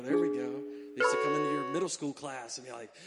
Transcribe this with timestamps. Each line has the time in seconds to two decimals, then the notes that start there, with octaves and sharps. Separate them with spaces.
0.10 D4 G#4
1.00 F#4 A4 B4 C#5 B5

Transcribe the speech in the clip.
There we go. They used to come into your middle school class and be like,